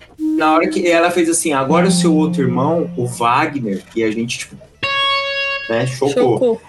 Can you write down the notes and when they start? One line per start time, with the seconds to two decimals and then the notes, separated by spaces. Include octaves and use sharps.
0.19 D#4
1.70 F3 G5
4.84 C#5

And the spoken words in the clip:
na hora que ela fez assim, agora o seu outro irmão, o Wagner, e a gente, tipo, né, chocou.